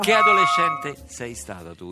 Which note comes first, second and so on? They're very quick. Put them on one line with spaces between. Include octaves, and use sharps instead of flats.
F5 D#6 C#6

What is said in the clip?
che adolescente sei stata tu?